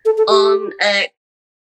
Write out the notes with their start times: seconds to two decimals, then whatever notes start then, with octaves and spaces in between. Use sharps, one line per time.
0.05 A4
0.18 A4
0.30 G4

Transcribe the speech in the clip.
on uh,